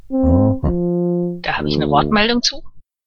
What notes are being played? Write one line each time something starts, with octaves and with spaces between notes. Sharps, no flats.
C4
F3
D2